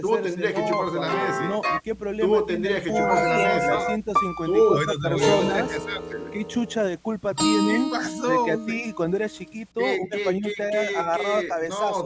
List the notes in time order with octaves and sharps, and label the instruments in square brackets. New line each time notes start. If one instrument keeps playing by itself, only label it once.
[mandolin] A4
C6
A3 C4 F4 G4
D#4 F4 C#5 D#5
[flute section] B4 F5
[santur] D6
[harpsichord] E2 D#4 A4 A#4
D#4 A#5